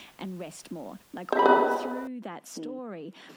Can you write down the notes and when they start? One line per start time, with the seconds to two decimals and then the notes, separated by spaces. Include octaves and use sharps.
1.32 C5
1.39 B5
1.46 B4